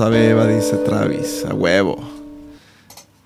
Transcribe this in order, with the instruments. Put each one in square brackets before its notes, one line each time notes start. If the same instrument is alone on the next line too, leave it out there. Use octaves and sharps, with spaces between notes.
[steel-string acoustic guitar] A3 D4 D#4 [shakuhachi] B4